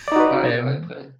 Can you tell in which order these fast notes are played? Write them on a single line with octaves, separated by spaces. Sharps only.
D5 D#4 F#4 B4